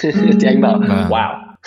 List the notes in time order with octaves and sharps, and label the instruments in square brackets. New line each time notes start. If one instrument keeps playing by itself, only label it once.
[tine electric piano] G3 A3 G#4